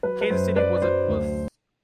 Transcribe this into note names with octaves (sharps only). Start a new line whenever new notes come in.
F#3 B4
B4
F#2 C5
F#2 B4 D5
D5
F#3 C5
D2